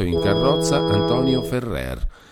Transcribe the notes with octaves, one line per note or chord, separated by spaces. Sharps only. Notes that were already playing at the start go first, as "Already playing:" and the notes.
E3 G#4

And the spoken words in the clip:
in carrozza Antonio Ferrer,